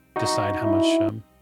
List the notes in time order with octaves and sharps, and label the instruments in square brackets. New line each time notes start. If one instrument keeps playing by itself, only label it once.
[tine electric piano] D#4 F#4
[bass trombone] E4